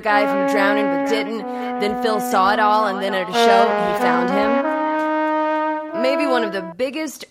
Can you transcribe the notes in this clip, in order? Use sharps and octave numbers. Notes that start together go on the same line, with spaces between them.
C#4
B3
A#3
G#3
B3
C#4
D#4
E4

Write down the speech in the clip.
guy from drowning but didn't? Then Phil saw it all, and then at a show, he found him? Maybe one of the biggest